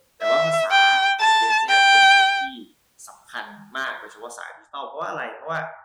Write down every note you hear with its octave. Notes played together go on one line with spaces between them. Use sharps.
E5
G5
A5
G5